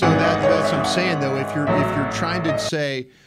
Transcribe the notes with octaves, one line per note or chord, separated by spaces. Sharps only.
G#1 G#2 E3 F#5
D#5
C#5
E5
F#5
A1 A2 F#3 E5
D#5